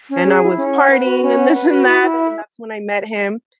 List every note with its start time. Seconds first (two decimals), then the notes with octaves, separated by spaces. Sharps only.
0.09 C#4
0.25 G#4
0.41 E4
0.57 C#4
0.74 F#5
0.90 B4
1.05 F#4
1.22 C#4
1.38 F#5
1.54 B4
1.70 F#4
1.86 E4
2.03 E4
2.19 E5